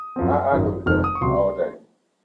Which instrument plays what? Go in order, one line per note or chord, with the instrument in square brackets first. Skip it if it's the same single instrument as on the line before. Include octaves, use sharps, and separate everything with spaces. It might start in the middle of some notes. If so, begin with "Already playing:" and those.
Already playing: [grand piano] D#6
F#2 F3 C4
G#1 F#2 D#3
F1 F2 D#3 G#3 F6
D#6
C#6
C#2 C3 F#3 C6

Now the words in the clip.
I, I agree with that all day.